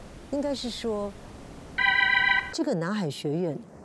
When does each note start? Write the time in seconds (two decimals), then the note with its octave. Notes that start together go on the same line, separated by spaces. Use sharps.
1.78 G5 B5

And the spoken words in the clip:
应该是说，这个南海学院，